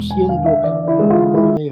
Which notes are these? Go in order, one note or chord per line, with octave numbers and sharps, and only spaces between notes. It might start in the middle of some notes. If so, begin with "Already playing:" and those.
Already playing: E1
G#5
D3 F5
E5
E3 D5
E4
G#3
F4
G#3 E4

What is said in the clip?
siendo un nombre